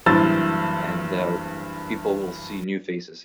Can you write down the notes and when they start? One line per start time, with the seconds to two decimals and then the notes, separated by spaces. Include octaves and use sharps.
0.06 F#1 G2 E3 C5 E6 A6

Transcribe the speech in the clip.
and uh, people will see new faces.